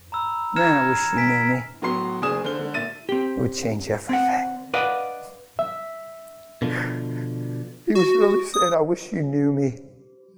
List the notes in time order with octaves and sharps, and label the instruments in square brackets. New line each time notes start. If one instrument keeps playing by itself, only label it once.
[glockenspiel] A#5 B5 E6
A#5 F6 G#6 A#6 C#7 E7
G#5 B6 D7
[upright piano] A2 F#3 B3 F#4 C6 C7
F#1 D4 G#4 G#5 D#6 E7
D3 C5 F6 G7
G#1 D3
A#2 E5 A6 D#7
[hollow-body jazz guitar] C4 G4
C4 F#5
B4 D5 D#5 F5 F#5
[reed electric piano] E5
[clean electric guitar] B2 D3 F3
[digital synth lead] F#4
D#6